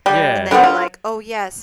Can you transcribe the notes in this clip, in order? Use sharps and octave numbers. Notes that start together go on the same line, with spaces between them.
G3
D3 G3 B3 C4
F4